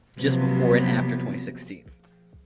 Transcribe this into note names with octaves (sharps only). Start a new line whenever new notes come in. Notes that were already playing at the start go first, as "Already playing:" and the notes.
C3 F3 F#3 A#3 B3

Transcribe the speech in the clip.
just before and after 2016.